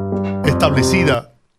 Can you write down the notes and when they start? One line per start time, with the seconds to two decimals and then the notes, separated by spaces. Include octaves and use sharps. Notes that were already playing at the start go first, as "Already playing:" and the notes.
Already playing: G2
0.12 G3
0.44 F2
0.76 C3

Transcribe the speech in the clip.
establecida